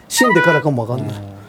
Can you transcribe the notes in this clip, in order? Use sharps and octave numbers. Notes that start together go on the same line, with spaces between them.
A#5
D#5
B5
B4